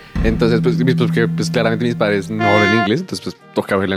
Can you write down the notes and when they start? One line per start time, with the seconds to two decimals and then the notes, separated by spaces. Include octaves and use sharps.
0.15 E3 B3
2.40 F4